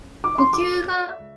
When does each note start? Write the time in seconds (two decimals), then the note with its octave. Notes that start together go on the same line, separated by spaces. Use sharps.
0.24 D6
0.38 C6
0.53 D6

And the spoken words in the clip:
呼吸が